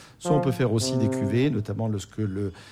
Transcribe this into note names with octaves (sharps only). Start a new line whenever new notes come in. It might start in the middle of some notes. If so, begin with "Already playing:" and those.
F3
C3